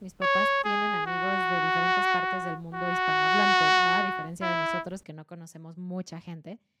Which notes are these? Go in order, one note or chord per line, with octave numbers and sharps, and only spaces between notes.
C#5
G#4
F#4
F#4
E4